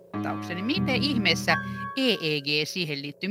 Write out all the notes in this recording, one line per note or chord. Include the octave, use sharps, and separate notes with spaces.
G#2
F2 B2 G3
C#6 G6 G#6